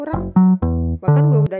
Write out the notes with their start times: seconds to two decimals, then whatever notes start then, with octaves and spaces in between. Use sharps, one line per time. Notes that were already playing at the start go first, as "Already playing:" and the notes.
0.13 F#1
0.36 F#3
0.62 E2
1.08 D3